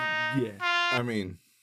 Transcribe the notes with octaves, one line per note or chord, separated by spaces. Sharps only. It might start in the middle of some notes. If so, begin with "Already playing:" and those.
Already playing: D#4
F4